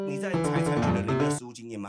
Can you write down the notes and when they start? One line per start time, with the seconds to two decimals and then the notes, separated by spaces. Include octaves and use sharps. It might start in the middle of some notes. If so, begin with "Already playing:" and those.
Already playing: G3
0.34 E3
0.44 D3
0.56 E3
0.66 D3
0.77 A#2
0.82 F2
0.87 G2
1.08 C3
1.20 D3